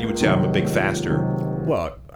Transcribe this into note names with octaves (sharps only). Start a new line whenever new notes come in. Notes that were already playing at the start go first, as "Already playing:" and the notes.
Already playing: C#2 A#3
C3 D#3 F#3
C#2
C3 D#3 F#3